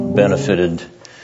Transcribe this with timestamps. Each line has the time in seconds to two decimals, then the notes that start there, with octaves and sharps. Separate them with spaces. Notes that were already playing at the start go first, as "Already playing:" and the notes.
Already playing: B2 G3
0.15 C#3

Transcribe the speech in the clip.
benefited